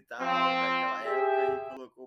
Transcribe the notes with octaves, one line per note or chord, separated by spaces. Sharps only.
F3 C4
G4 G#4 E5